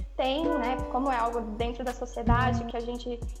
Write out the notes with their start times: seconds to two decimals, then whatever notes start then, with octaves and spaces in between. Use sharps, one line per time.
0.44 D4 B4
2.27 E2 A#2 A#3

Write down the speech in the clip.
tem, né? Como é algo dentro da sociedade que a gente